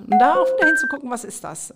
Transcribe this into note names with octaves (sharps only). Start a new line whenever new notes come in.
F#5
C5
G6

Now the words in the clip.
Und da auch wieder hinzugucken, was ist das?